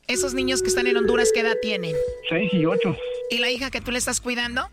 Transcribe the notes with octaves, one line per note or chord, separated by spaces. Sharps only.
F#4
F#4
G4
G#4
A4
B4
B4
A#4
B4
B4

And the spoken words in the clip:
Esos niños que están en Honduras, ¿qué edad tienen? Seis y ocho. ¿Y la hija que tú le estás cuidando?